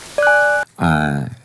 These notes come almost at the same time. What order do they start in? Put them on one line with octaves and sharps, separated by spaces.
D5 F#6 G#5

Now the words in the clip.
Uh,